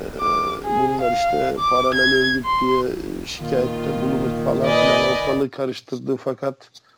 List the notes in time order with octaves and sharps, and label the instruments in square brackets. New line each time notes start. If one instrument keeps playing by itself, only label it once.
[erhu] D6
G#4
F5
D6
G#6
C6
[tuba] A#2 [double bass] D#3 [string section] F4
[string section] B4 D#5 G#5 [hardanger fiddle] D5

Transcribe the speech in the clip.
bunlar işte paralel örgüt diye şikayette bulunup falan filan ortalığı karıştırdı fakat